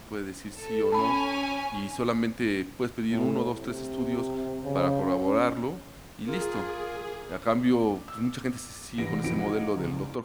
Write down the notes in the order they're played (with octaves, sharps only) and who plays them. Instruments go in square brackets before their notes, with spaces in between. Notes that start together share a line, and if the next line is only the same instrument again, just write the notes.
[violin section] A4
[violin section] C#4 G#5 [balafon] A5 B5
[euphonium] A2
C3
C#3
C#4
[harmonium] F4 A#4 [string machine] G#4
[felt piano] E6
C2 G2 E3 A#6 D7
F2 D#3 F#3 E4 D7
D#4 G#4 F5 F#5
F#1 C#2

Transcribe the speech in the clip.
puede decir sí o no, y solamente puedes pedir uno, dos, tres estudios para corroborarlo y listo. A cambio, pues mucha gente sigue con ese modelo del Doctor